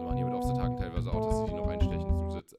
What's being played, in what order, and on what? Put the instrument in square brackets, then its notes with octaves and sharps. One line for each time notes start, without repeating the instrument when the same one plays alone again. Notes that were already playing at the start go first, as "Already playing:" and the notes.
Already playing: [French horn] B3
[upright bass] C3
C3
B2
A#2
A#2
[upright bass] A2 [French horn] A3
[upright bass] A2
[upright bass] F2 [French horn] G#3
[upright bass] F2
[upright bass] F2 [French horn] G3
[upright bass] E2
E2